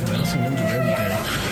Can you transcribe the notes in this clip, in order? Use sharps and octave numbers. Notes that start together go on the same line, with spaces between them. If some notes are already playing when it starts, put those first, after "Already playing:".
Already playing: A#2 F3 G#3
F5
E5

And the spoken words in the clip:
And I've seen him do everything.